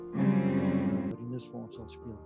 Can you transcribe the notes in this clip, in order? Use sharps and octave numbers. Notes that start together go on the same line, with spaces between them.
F#2 C#3 F#3 G3 C4